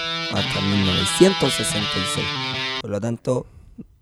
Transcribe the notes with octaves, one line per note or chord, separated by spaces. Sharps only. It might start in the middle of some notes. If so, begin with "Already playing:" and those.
Already playing: E3
D3
C3
D3
C3
D3
E3
G3
E3
E3
E3
D3
D3
C3
C3